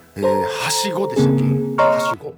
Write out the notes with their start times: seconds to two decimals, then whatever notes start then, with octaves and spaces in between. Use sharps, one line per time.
0.23 A4 C5 A#5
1.16 C#3 A#3 C4 G#4
1.78 C#5 D#5 A#5 C6 C#6 F6